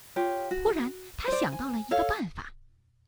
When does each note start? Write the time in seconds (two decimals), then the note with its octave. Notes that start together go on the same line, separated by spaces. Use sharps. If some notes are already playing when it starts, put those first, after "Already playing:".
0.16 F4 G4 C#5
0.51 F#4
1.28 C5 D5
1.52 G#5
1.91 A4 C#5 F5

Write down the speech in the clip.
忽然，他想到了一个办法，